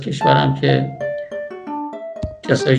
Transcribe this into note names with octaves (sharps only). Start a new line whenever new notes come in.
A5
F5
D5
D5
F#4
D4
E5
D#5
D#4
G4